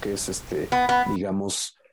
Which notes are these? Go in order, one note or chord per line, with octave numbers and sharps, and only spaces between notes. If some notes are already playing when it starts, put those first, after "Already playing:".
B3
B3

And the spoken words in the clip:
Que es este, digamos,